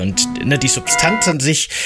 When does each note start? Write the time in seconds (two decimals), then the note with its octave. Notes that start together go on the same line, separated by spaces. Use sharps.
0.12 B3
0.49 F#4
0.87 B4 F5